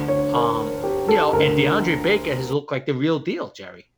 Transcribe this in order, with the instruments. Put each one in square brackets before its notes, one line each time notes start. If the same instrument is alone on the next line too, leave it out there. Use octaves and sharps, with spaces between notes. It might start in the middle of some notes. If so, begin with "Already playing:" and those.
Already playing: [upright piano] D2 D3
C#5
A#4
G4
A4
D2 A#4
D3